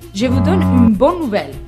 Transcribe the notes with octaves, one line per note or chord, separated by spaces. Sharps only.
F#2